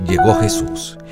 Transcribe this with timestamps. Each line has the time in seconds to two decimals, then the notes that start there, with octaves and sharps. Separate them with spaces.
0.09 F4
0.19 F#5
0.28 E4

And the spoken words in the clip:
llegó Jesús,